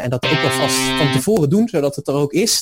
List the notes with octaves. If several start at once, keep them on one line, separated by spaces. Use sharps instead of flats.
C3 C4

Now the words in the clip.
En dat ook alvast van tevoren doen, zodat het er ook is.